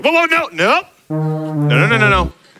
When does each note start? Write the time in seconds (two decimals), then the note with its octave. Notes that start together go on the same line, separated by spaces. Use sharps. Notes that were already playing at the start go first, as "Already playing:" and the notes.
1.10 D#3
1.56 D3
1.92 C3
2.14 C2